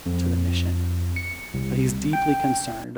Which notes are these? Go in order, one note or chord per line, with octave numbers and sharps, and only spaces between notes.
F2
C#7
C2
G5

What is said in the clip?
to the mission but he's deeply concerned